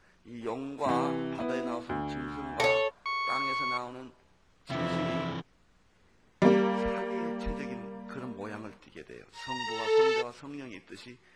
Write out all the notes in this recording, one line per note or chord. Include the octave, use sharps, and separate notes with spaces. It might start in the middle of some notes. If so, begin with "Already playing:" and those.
C3 E3
B3 E4
D2
A4 C#5
C#6
F2 C3 E3 E5
G3 A#3
A#5
A4